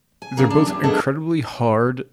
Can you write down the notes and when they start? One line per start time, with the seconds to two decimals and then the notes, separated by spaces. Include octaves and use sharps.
0.22 G#5
0.37 C#3 A#3 A#4
0.50 D4
0.67 E3 G3
0.83 A#3 B3 D4 G#4 A4 D#5